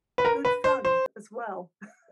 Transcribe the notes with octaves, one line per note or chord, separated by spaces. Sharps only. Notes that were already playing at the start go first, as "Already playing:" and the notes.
B4
A#4
B4
C5
C5